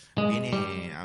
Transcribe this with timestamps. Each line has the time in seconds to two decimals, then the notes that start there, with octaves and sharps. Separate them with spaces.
0.18 G#3
0.53 G3